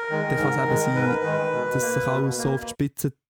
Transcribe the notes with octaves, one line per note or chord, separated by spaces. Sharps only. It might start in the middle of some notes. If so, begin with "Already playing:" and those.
Already playing: A#4
D#3 G#3
G#2
D#3 G#3
G#2 B4
D#3 G#3
B2
A#3
B2
A#3